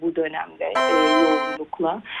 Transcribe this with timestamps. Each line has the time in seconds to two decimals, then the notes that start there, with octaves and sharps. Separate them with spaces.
0.75 C4 C5 E5 G5 C6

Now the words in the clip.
bu dönemde e, yoğunlukla.